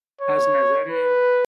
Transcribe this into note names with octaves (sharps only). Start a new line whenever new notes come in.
C#5
B4